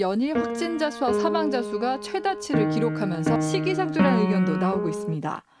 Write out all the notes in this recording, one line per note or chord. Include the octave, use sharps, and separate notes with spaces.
A#3
G#3
D#3
D#3
F#3
G#3